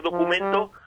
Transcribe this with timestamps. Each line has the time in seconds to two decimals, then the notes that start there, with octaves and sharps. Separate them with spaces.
0.11 F3
0.40 G3